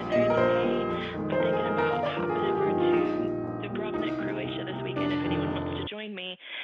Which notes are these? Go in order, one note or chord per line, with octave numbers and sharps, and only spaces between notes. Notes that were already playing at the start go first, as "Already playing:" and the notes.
Already playing: A#1
A#2 G3 D#5
A#4
A#1 C5
A#2 G3
F2
D#3 G#3
C5
F2 A#4
G#4
D#3 G#3 A#4
A#4
G1 F5
D5
G2 F3 A#4
G#4
G1 G4
G4
G2 F3 D#4
F4
A#1 D#4
A#2 G3
A#1
A#2 G3
C2 D#4
C3 G3
C2
C3 G3
F1 D4
F2 D#3
F1